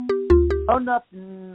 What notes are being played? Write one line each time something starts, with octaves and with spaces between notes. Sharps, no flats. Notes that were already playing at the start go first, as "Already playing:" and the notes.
Already playing: B3
G4
D2 F4
G4